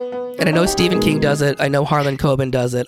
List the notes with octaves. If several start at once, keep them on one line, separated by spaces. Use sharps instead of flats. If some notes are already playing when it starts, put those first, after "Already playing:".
Already playing: B3
B3
C#4
D#4
G4
G#4
B2 G#3 D#4 G#4 A#4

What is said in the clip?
and I know Stephen King does it. I know Harlan Coben does it.